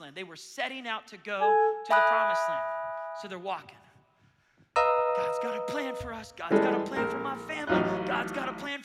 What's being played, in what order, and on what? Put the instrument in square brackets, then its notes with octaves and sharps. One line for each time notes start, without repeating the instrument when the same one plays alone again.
[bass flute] A4 [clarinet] G#5
[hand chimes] E5 G#5 B5 D#6 F#6
[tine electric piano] B4 D#5 F5 A#5 D#6 E6
[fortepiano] E3 G3 G#3 A4
A#1 A#4
A1 F#3 D#4 F4 F#6